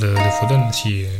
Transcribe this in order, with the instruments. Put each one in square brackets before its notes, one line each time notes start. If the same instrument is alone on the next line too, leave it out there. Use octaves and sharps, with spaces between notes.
[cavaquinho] D#4 A#5 [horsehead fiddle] F5